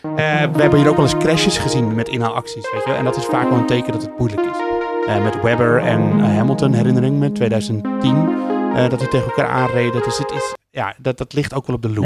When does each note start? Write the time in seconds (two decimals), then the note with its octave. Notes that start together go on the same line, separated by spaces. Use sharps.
0.04 D#3
0.33 F3
0.55 D#4
0.62 F4
0.80 F4
0.91 D#4
1.13 F4
1.34 G#4
1.56 A#4
2.64 C5
2.76 G#4
2.86 A#4
3.08 F4
3.29 D#4
3.42 C4
3.56 D#4
4.38 F4
4.59 A#4
4.81 A#4
5.03 A#4
5.15 F4
5.24 G#4
5.53 D#4
5.70 D#3
5.82 F3
6.11 G#3
7.85 C4
8.00 C4
8.06 D#4
8.27 F4
8.50 G#4
8.71 A#4
9.01 C5
9.29 A#4
9.58 C5
9.97 G#4
10.01 A#4
10.37 C5